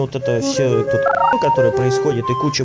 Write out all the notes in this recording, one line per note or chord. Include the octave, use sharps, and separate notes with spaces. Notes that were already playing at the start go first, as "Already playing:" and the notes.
C#5
C#4
C5
G#4
C#5
A#5
C5
G4
C6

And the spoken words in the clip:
вот это все тут которое происходит и куча